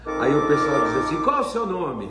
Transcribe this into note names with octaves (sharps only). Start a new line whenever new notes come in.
F2 D#3 D#4 A4 A#4 D6